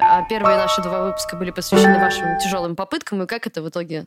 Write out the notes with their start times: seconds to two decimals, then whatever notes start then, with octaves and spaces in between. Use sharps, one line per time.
0.02 A5
0.44 D#5 C#6 E6
1.72 G3 F#4 A4
1.84 G5 A6